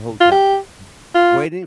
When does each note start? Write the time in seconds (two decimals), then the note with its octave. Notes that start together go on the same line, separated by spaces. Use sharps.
0.21 F4
0.32 G4
1.15 F4